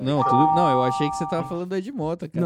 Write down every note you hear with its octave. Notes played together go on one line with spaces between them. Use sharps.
G5 A#5 D6